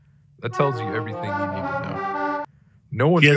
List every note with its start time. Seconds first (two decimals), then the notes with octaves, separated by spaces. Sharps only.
0.52 F#4
0.72 D#3
1.09 F3
1.25 D4
1.48 C3
1.62 C#4
1.80 G2
1.94 G4
2.13 D4